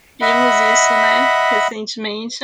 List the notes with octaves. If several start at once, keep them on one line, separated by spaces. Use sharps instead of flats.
D#5 E5 F#5 B5